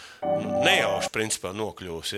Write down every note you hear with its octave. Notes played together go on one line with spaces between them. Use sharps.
G2 E3 G3 B3 D5 F#5
G5
F#5
C#5 E5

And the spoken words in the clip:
Nu, nejauši, principā, nokļūsi.